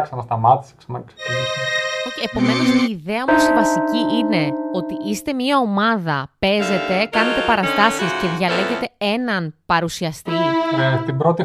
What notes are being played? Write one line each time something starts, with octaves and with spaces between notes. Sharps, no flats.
C5 D#5 A#6
B2 B3 C4 C6 D6 C#7
D4 D#4 C5 E5
D#2 D3 G3 E5 F5
F3 F#3 G#3 D#4 F4 A#4
D3 D#3 C#4
G#2 C#3 F3 A3 F#4
F2 A#2 E3 B3 C#4 A4
E4